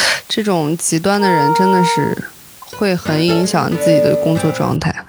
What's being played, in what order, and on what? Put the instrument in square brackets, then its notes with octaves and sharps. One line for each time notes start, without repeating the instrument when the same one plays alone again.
[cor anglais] A#4
[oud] B4
B3 D#4 F4
C#4 A4 E5
G#3
D3 B3
A#2 B3 C4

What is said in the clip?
这种极端的人，真的是会很影响自己的工作状态，